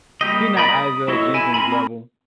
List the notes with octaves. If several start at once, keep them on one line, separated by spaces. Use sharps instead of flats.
G3 A#3 G4 D#5
A#4 D5 D#5 B5
D#6
E4 F#4 A4 C#5 D#5
E4 G#5
C4 A#4 G#5 B5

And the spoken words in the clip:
he not Isaiah Jenkins level